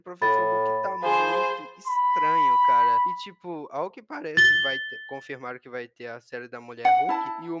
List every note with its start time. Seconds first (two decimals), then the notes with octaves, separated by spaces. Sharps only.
0.22 A2 B5 A6
1.02 F3 G#4 C5 G#5
1.87 B5
4.37 A6 G7
6.85 F#5
7.09 E4 A5